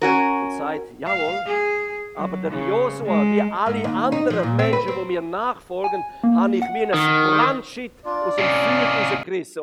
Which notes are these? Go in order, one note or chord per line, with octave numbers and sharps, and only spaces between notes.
C#4 F#4 A#4
F5
G#4
F#3
C#3
G#3
G#2
D#2
D#4
F3
A#2
C4
B4
C4
G#5
A#3
F#5
D#3
D4 F4 D5
A2 C3 C#4 D#5 F5